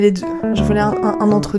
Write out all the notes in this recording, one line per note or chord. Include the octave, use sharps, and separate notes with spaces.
E4
A3
D2
C#3
F#4
E4
D3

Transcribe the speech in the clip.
les deux. Je voulais un, un- un entre